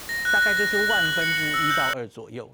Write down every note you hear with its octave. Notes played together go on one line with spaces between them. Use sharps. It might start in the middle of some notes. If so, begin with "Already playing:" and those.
A#6
F#6
A#6
A#6
A#6
F#7
F#6
C#7
F#7
E6
G6